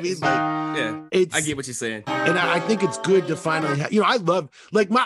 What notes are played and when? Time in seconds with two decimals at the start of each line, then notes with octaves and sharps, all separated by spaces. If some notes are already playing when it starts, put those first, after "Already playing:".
0.22 D#3 D#4 F5 G5 F#6
2.07 B2 G3 D#4
2.40 E3 C#4 G4
2.77 A3
3.08 F3
3.47 C4 C#4
3.62 F3 G#3 D#4